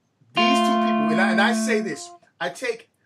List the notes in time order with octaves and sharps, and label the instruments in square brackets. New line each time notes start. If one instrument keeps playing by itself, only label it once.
[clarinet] A3 [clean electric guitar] F4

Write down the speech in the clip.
These two people, and I and I say this, I take